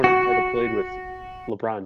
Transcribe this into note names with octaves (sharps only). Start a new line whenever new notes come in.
F#4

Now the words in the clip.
and I might have played with LeBron